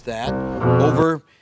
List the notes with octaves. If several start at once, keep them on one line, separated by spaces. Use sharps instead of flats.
C2
F2 B2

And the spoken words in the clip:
that over